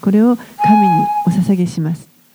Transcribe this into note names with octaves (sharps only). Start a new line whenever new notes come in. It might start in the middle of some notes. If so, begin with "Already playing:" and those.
G#5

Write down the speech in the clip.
これを神にお捧げします。